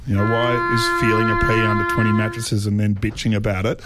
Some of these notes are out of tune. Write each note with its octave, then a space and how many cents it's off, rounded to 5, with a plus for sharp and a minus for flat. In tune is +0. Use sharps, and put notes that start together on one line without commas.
F4 -25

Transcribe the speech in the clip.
You know, why is feeling a pea under twenty mattresses and then bitching about it